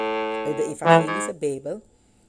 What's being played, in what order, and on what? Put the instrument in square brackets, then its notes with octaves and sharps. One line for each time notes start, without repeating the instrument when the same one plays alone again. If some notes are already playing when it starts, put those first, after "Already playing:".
Already playing: [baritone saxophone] A2
[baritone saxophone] G#2 [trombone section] E3
[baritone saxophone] A2
G#2